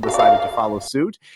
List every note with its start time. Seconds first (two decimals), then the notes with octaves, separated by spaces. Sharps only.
0.03 F#4
0.09 F5
0.14 D5
0.19 F5